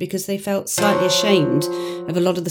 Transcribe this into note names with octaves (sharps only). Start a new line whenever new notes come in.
F3 F#3